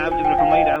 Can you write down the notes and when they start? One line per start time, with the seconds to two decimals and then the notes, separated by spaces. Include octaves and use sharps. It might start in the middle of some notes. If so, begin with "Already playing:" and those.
Already playing: F4 C5
0.11 G#5
0.25 G5
0.38 F5
0.51 D#5 G5